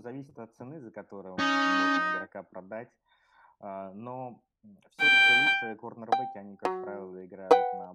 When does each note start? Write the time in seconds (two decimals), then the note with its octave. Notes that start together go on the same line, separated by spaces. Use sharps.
1.39 C#4 D#4
5.01 G5
6.12 G5
6.65 F#3
7.51 B4 F#5 G5